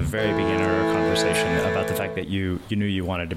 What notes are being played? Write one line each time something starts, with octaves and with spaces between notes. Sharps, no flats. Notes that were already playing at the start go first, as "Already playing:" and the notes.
A2 E3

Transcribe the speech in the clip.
very beginning of our conversation about the fact that you you knew you wanted to